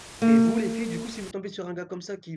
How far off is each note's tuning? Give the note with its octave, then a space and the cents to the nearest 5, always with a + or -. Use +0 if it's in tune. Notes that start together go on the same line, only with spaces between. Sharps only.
A#3 -45